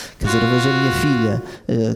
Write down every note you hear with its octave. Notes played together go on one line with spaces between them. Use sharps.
F4 F#4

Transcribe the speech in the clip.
quer dizer, eu vejo a minha filha uh,